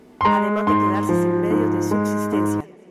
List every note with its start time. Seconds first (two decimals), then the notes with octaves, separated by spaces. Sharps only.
0.21 C6
0.25 G#3 A#5
0.67 G#2 C6
1.09 F3
1.50 G#2
1.91 G#3
2.32 G#2